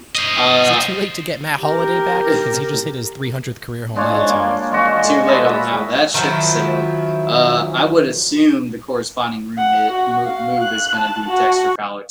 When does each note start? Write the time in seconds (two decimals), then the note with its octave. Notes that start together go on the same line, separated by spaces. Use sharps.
0.15 C5 D#5
1.61 G4 A#4
3.96 G#3 D4 F4 C#5
4.29 A#3
4.72 G#3 F4 F#4
5.28 D#5 E5 A5 B5
6.14 D#3 F3 F#3 E4
9.58 F#5
9.91 F#4
10.25 F5
10.63 F#6
10.96 A5
11.29 F#4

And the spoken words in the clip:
Is Uh, it too late to get Matt Holliday back because he just hit his 300th career home run Yeah. tonight? too Yeah, late on that. it? That ship sailed. Uh, I would assume the corresponding room it, move is going to be Dexter Fowler